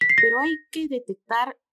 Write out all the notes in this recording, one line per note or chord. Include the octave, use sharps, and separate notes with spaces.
B6
C7
A#6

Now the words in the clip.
pero hay que detectar